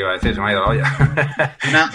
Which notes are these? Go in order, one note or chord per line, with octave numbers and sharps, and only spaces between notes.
G#3 F4
C#3 C4
D3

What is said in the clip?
iba a decir, se me ha ido la olla. una,